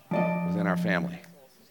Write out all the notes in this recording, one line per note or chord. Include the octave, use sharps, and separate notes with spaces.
F3 D5 D#5